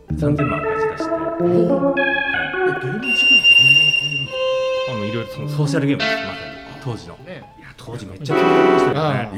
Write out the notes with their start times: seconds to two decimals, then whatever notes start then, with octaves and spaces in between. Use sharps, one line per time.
0.10 D#2
0.22 D3
0.39 E5
0.63 A4
1.00 E4
1.40 F3
1.69 C#4
1.97 G#5
2.34 F#5
2.54 F#4
3.06 F7
4.29 C5
5.35 D3
5.62 C#4
6.00 A3 F5
8.31 G2 C#3 C4 E4 F#4